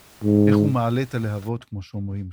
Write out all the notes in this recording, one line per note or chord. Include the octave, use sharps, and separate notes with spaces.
G#2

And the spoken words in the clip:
איך הוא מעלה את הלהבות, כמו שאומרים.